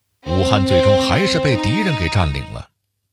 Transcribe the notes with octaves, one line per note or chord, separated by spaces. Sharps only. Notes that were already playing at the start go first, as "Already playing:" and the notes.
C4
C4
C4
D#4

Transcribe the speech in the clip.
武汉最终还是被敌人给占领了。